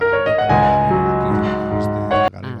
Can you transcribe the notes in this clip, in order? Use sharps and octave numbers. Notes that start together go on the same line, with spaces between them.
A#4
C#5
D#5
F#5
C#2 D#5 G#5
F#3
G#2
G#2
C#5 F#5